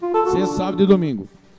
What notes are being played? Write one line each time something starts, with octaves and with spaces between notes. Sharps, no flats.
F4
A4
F#4
D4